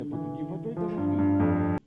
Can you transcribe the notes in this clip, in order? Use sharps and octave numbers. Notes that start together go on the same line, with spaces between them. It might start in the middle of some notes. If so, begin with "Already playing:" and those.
Already playing: D3
E3
F3
G2
G2
F2